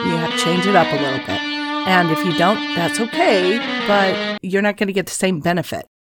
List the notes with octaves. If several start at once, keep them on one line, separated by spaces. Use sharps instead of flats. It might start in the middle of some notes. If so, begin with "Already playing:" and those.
Already playing: A#3
B3
B3
D#4
D4
D4
D4
D4
D4
D#4
D4
C#4
C4
B3
A#3
G3
G#3
G#3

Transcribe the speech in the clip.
You have to change it up a little bit. And if you don't, that's okay, but you're not going to get the same benefit